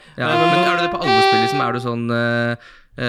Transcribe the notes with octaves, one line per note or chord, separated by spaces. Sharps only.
F4
G4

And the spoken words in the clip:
ja. Men, men, er du det på alle spill? Liksom? Er du sånn uh,